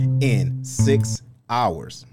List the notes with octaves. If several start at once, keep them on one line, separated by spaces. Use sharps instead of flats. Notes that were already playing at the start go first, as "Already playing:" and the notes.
Already playing: C3
A2